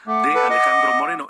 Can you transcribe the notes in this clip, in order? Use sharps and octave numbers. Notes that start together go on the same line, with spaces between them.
A3 F#5 D6
A4 B4
D#5